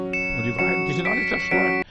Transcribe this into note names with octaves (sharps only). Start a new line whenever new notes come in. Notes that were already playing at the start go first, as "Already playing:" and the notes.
Already playing: F#3 C#4 F#4
C#7 E7
F#3 C#4 F#4 C#7 E7
B6 D7
F#3 C#4 F#4 B6 D7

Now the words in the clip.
und die Weiden, die sind alle zerstreut.